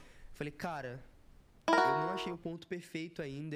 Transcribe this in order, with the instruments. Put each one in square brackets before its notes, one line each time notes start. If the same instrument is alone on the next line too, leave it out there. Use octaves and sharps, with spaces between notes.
[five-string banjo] E4
A#4
F#4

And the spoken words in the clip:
Falei, cara, eu não achei o ponto perfeito ainda.